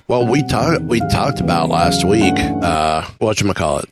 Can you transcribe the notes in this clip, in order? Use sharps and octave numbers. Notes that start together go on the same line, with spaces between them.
B2 G3 C4 F#5
E2 C3 D#3
G#2 D#3 G3 F5
E2 C#3 E3 G3 B3
E2 C#3 F#3 F5
G2 E3 A3 C#4 F#5